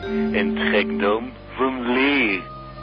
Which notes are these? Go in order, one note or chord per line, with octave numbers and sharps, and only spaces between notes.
A3 G4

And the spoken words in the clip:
en trek dan van leer.